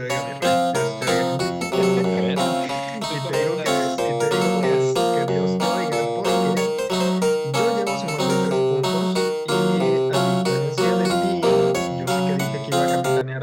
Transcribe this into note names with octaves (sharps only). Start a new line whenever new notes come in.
C#3 C#5
F3 C4 F4 C5
A2 A#4
A4
F3 C4 D#4 A#4
F2 F#4
A4
C3 F#3
A4
F#2
C#3 A3 C4 F4
C#3
A3 D#4
D#3 C5
A3 C4 F4 C#5
A#2 C5
A#4
F#3 A#3 F4
A4
C3
F3 A#3 F4
F#2
D#3 A#3 C#4
A#2 A4
F#3 A#3 C#4 F4 C5
D#3 C#5
C5
F#3 A3 D#4
C5
D#3 A#4
A#3 C#4 A4
C#3 A4
A4
F#3 C4 D#4
A#4
C3
F#3 A3 D#4
D#3 F#4
F#3 A#3 F4
C3
F#3 A3 C#4 F4
D#3 F#4
F#3 A#3 F#4
F#4
F2 F4
C3 D#3 A#3
F2 C#5
C#3 F#3 F5
A2 F#5
F3 C4 F4 F5
F5
C3 F5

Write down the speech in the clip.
oiga, mi rey. Dios te oiga. A ver. y, te digo que, y te digo que, es, que Dios te oiga porque yo llevo 53 puntos y a diferencia de ti, yo sé que dije que iba a capitanear